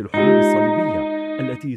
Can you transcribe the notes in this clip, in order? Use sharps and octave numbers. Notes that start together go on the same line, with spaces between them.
G#3 D#4 F4 G4